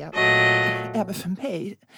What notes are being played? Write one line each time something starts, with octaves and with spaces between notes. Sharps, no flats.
A#2 F#3 A3 D#5